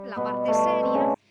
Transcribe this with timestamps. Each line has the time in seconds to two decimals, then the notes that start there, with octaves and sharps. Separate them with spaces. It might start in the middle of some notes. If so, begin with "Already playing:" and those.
Already playing: G3
0.16 B2 B3
0.47 B2 G3 A3
0.83 C4
0.94 C#3 C#4